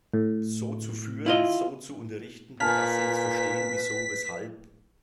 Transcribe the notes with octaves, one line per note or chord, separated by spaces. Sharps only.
A2
E4 F4 D#5
A#2 B4 G#5 A5 F6 B6